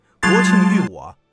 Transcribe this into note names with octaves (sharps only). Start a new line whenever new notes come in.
F#3 G#3 F4 A5 C6 A6